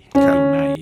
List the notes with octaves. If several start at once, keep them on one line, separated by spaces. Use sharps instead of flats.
C#4